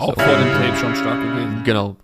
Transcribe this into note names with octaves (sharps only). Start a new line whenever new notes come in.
C#3 G3 C#4 E4 F6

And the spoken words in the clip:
Auch vor dem Tape schon stark gewesen. Genau,